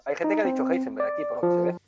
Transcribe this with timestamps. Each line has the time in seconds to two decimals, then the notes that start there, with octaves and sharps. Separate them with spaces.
0.24 D#4
0.45 C4
1.00 D5
1.43 F3